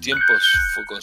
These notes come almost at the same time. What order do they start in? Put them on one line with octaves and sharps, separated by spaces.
F#6 C#7 G6